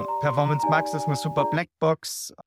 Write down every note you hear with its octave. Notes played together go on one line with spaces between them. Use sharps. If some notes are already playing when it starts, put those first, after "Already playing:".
Already playing: G4 D5 C6
A#5
C6
A#5
A#5
D#4 G4 D5 G#5
G#5
D4 F4 G#4 D5 A#5